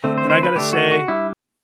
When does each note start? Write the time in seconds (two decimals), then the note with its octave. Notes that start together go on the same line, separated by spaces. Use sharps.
0.04 D3 A3 C4
0.18 C5
0.30 C5
0.43 B4
0.55 D3 A3 D4 G4
0.73 F#4
0.91 F#4
1.08 G3 D4 E4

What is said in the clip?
and I got to say